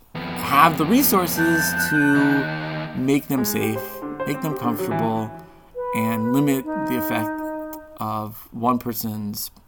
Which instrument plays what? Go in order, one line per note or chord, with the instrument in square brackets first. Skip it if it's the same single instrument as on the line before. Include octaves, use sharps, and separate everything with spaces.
[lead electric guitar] F2 B3
[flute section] A5 F#6 G6
[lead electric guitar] D#2 D#4
[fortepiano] G#3
G4
C5
D3
C5
C4
G4
D3
F#3
E3
[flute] B4
D#4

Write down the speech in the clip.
have the resources to make them safe, make them comfortable, and limit the effect of one person's